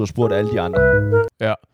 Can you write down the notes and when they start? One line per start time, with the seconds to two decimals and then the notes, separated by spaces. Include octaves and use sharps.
0.22 G#4
0.73 C2 B4 E5
0.93 G#2
1.11 A#4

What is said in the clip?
har spurgt alle de andre. Ja.